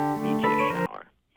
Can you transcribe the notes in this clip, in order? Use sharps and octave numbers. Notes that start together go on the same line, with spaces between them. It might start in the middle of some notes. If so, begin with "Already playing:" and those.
Already playing: D3 G4 A4
A3
D3 A4 B4
C#5
F3 A#4 C5